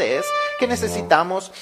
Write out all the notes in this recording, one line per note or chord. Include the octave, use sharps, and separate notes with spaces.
D5
F2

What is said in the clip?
es que necesitamos,